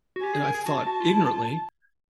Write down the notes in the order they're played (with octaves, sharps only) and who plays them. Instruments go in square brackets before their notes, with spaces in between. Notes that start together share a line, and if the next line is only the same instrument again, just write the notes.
[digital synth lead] F#4
[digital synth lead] G4 [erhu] G#5
[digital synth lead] G#4
A#4
G#4
[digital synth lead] F#4 [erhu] A5
[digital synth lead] F#4
F4
[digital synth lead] E4 [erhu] A5
[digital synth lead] F4